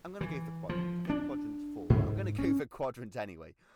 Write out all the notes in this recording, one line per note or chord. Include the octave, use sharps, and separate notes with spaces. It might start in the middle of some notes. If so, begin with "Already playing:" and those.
E3
F3
D4
G#2
C#4